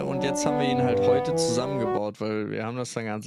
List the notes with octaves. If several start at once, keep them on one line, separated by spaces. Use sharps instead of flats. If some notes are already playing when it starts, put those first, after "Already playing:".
Already playing: F#3
D4
B3
G2
B3
E3
G3
F#4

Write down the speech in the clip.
Äh, und jetzt haben wir ihn halt heute zusammengebaut, weil wir haben das dann ganz